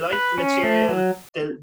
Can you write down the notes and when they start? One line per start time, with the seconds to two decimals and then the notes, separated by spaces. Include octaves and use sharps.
0.13 B4
0.38 C#4
0.63 A3
0.89 F#3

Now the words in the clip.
like the material, they'll,